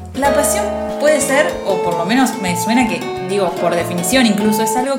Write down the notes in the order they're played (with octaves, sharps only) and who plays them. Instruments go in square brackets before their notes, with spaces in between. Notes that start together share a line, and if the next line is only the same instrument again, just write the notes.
[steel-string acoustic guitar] A2 A3 C#4 D#5
C#5
C5
A#4
A4
A#4
A4
F4
F#4
F#4
A#2 A3 D#4 F4
F#4
A4